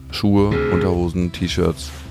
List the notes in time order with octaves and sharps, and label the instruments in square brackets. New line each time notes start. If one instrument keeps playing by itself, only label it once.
[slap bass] D2 C3 [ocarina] G#4